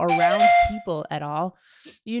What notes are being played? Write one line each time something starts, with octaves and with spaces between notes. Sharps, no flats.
G5
F5
D#5
F5